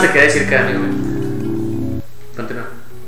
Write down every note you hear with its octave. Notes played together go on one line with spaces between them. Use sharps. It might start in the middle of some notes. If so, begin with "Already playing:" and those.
A2
G3
C3 G4
G3 D4
C4
C3
E4
A2 G4
A3
E4
A2
E2 C4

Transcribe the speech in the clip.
te quería decir que era amigo mío. Continúa.